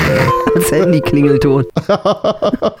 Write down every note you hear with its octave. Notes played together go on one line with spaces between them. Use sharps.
C5
A#5
F4 C6
A4
F4
C5
F4
A4
F4